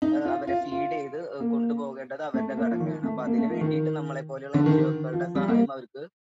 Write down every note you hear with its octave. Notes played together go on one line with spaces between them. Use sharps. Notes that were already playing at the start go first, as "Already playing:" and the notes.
D#4
F4
F4
F4
A#3
A3
A#3
F3
D#3
A3
A#3
A3
F3
D#3
D3
D#3
F3
G3
A#3